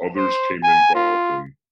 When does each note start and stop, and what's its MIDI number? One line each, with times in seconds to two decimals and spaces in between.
0.17 0.52 72
0.63 0.94 80
0.95 1.40 65